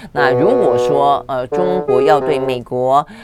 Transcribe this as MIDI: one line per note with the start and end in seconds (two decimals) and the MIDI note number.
0.17 1.24 47
1.52 1.80 50
1.88 2.19 68
2.21 2.52 48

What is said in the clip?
那如果说呃，中国要对美国